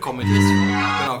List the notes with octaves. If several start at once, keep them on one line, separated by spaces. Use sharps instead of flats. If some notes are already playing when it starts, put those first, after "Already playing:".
G2 A#5 B5 B6
F#5 G#5 C6 C#6 D#6 F6